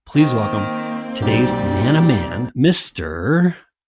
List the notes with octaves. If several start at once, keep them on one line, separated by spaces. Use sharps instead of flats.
D#3 A#3 C4
B1 G3 G4 D5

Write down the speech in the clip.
Please welcome today's man a man, Mr.